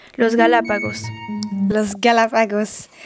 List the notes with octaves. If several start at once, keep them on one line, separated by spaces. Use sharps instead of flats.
A#3
E4
C#7
A2
A#5
G#3
G3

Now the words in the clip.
los Galapagos. Los Galapagos.